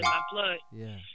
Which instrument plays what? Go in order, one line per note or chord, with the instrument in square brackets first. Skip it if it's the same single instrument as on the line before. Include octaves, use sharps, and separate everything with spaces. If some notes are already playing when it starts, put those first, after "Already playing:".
[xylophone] F5 F#5 G#5 C6 D6 F6